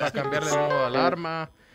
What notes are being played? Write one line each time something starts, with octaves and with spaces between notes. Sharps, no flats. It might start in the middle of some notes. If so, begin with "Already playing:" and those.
G#4
D3 D4 F#4
C5
C3